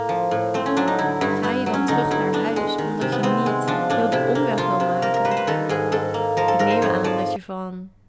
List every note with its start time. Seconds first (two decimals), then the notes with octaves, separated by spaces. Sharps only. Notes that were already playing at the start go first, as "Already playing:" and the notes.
Already playing: A2 A#3
0.09 F3
0.31 A2
0.54 A3 C4
0.66 C#4
0.76 F#3 D4
0.88 D#4
0.99 D3 E4
1.21 G2 E4
1.43 B3 E4
1.66 F#3
1.74 C#4
1.88 D3 D#4
2.11 G2 E4
2.33 B3 D4
2.56 G#3
2.78 D#3
3.01 C3
3.12 B3
3.23 B3 C4
3.46 G#3
3.67 F3 D4
3.90 A2 D4
4.12 C3 E4
4.35 A#3
4.58 F3 F4
4.80 C3
5.02 A#3 A#4
5.14 A#4
5.25 G3 B4
5.31 C5
5.37 B4
5.47 D#3 A4
5.69 G#2 G#4
5.92 G#2 A4
6.14 A#3
6.37 F3 A#4
6.48 A4
6.59 G#2 A#4
6.70 C5
6.82 F2 C#5
7.04 F3 D5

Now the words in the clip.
ga je dan terug naar huis omdat je niet heel die omweg wil maken. Ik neem aan dat je van